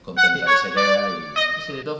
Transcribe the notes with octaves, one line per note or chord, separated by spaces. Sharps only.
F#5
C#5
D5
D#5